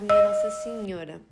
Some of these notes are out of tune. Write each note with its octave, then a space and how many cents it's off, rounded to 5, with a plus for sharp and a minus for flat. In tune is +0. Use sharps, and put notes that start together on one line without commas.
D#5 -10 E6 -5